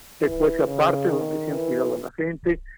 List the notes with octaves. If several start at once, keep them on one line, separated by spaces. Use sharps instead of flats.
E3
C#3
D#3
E3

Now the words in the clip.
que cuece aparte, donde se han cuidado a la gente,